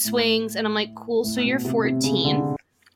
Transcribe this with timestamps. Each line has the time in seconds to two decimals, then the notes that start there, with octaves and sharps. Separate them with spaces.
0.05 A2
1.24 A2
1.44 B2
1.65 C3
1.85 C3
2.04 C#3
2.25 D3